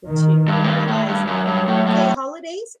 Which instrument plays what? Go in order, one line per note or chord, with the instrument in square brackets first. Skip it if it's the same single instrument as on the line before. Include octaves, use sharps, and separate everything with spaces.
[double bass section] D#3
[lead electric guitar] G2
A2
G2
A2
G2
[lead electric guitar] F#2 [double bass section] F#3
[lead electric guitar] G2
A2
A2